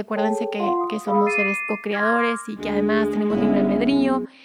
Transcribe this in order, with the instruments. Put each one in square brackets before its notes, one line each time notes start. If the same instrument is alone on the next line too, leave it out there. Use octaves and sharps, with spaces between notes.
[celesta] G#4 A4 C#5 G5 A5
F4 F5 F#5 C6
D#6
G#4 F5 B5 D#6 E6
D6 A6 C7 D#7
C6 D6 F6 G#6 A#6
[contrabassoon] D2 [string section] G#3
[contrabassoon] G1 [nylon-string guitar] C#4 E4
[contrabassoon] B1